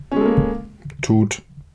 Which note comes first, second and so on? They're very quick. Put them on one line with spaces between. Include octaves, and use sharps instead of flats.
C#4 G#3 A4 A#3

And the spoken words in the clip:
Tut,